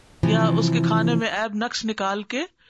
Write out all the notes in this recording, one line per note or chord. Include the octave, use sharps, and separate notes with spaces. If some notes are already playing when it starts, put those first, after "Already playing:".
C3 E3 F3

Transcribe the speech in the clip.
یا اس کے کھانے میں ایب نقص نکال کے